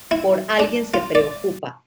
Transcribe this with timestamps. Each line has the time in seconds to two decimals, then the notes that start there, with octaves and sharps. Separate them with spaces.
0.11 E4
0.59 D4
0.94 F4
1.15 D5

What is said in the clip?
por alguien se preocupa.